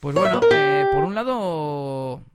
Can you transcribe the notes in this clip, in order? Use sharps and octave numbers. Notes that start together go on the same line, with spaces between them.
C#5
E5
B3
A#4
G4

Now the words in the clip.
pues bueno, eh, por un lado,